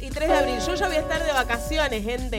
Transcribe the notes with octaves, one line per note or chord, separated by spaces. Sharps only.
D4 F#4 C#5 F#5